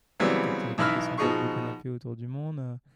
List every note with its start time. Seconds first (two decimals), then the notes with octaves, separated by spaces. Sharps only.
0.20 C#3 E3 F#3 G3 B3 C4
0.78 B1 E3 D#4 E4 B5 F6
1.18 B2 F3 D#4 G#4 C#6